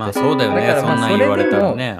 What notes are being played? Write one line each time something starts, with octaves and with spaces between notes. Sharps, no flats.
C4 G#4 D5 B5
G#4 D#5 G5 G#5
C4 B5 G6
D#4 F#4 B4 C5 G#6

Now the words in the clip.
まあそうだよね。からまあそんなん言われたらね。